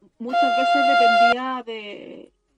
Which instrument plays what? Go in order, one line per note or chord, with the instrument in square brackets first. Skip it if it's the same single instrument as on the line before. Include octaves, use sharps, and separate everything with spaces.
[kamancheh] F5